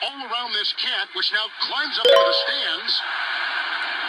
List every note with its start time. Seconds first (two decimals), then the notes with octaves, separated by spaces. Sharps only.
2.05 B4
2.09 C#5
2.12 E5
2.16 C6